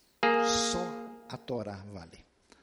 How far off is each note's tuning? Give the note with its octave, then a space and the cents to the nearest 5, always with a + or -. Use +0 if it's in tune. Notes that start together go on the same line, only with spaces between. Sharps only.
A#3 +0 G#4 +0